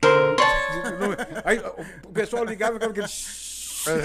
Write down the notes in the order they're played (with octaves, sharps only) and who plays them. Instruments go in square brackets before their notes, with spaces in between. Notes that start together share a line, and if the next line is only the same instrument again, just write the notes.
[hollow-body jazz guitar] D3 C5 C6 [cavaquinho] A#4
[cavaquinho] C#5 A5 [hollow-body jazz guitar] D5 C6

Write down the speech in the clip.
Não- Aí o- pessoal ligava e ficava aquele.